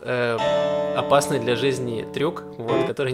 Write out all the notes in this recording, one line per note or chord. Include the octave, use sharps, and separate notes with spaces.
F#2 D3 D4 D#4 E5 A5
C3 E3 F3 G#4 E5